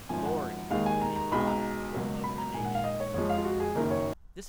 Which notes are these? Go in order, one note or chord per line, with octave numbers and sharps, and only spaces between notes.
G#1 F#2 F3 G#5
F#5
D#2 D#3 G#3 F5
G#5
A#5
A#5
B1 B2 G#3 B5
A#5
C#2 B2 F#3 A#3
B5
A#5
A#1 G#2 D#3 A#3 G#5
F#5
F5
D#5
C#5
F2 F3 G#3 C#5
F5
F4
F#4
G#4
F#1 F#2 D#3 A#4
C#5